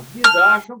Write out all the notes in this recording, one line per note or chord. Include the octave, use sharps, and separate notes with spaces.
F6